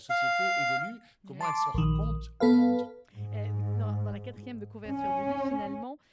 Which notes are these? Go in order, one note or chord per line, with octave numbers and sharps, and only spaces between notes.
F5
A5 C6 D6
A#1 D#3
B3 A4 B4 F5
G#2
C#4